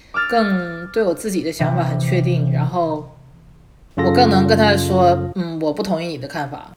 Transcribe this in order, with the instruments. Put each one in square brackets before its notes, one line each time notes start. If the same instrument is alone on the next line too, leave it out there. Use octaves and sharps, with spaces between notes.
[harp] D6 E6 F6 A6
C3 E3
[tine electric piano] F#2 C#3 F4 A4 A#6